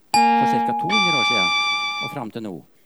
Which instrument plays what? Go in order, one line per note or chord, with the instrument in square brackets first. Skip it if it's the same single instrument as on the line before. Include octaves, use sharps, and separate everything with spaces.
[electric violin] A#3 [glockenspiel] G#5
[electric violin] D6